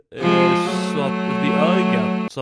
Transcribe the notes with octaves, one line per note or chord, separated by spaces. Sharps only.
F3 G#3
F#3 A3